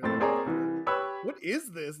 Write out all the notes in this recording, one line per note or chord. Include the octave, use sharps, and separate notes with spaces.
F#1 F2 A2 C4 A4 A6
A#3 C4 G#4 C#5 D5 A#5
C2 E3
G4 B4 C#5 B5 E6 F#6